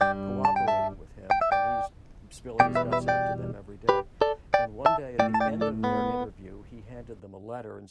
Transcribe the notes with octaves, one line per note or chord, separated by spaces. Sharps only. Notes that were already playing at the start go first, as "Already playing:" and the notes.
G2 G3 D5 G5
A5
G5
E5 A5
G5
E5
D5 G5
E2 B2 G3 D5 G5
B4 E5
B4 E5
D5 G5
G4 B4
A4 D5
D5 G5
E5 A5
A2 A3 D5 G5
A5
D5 G5
A4 D5
B3